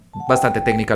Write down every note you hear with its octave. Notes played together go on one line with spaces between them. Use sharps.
A5
F#5
G5